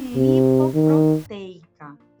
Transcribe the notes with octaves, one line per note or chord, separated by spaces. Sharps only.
C3
D#3